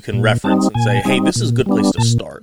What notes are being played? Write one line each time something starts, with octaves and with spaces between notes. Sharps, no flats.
A#2
G3 C4 D#4 A5
A#2 G#5
G3 C4 D#4
A#2
G3 B3 D4
A#2 A5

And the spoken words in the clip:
can reference and say hey this is a good place to start